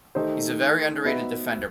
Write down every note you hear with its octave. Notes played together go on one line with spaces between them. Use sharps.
D#3 A3 D#4 G4 C5
B3 D#4 F#4 B4 E5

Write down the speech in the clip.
He's a very underrated defender.